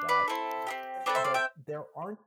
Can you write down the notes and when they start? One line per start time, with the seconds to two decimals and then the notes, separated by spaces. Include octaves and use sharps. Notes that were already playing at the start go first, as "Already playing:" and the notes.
Already playing: D4
0.09 B4 D5
0.28 C4 E4 A4
0.67 C4 E4 G4
1.06 C4 F4 A4 B4 D5
1.15 C5 E5
1.24 D5 F5
1.34 E5 G5